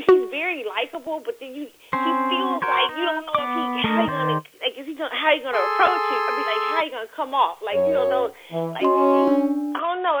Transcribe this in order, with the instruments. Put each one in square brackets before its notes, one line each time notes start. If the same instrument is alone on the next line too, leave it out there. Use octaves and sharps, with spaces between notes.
[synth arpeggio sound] F#4
[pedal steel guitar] C4 C#4 C5
F#4 A#4 C5 C#5
D#4
B3 D6
A3 A#4 D#5
D#3 C5 D5
[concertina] G#4 A4 G#5 C6 E6
[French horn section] F#2 C#5
E3
[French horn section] C#4 [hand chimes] F#4 D#5 C6
[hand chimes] D4